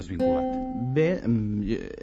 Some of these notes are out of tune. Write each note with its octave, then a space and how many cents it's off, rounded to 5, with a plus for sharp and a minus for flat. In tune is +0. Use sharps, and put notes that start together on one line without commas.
C4 -25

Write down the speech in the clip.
desvinculat. Bé, mm,